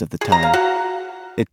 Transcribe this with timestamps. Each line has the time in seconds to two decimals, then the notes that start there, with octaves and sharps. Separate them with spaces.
0.21 G#4
0.32 A#5
0.43 F5
0.53 F#4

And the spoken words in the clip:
of the time. It